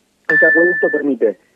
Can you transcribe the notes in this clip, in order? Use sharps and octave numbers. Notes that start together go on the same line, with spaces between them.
A6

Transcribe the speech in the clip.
este producto permite